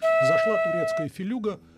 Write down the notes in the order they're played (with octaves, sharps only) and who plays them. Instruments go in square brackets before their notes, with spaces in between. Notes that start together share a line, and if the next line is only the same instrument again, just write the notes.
[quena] E5